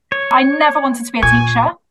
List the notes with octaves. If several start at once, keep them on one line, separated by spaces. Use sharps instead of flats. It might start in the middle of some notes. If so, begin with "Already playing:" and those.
C#5
A#2 G#5 C#6 G#6